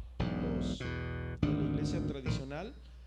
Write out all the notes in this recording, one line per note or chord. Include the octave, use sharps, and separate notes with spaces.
E1 B1 G#2
E2 B2
G#1 D2 D#3 D4
A#1 A2 D#3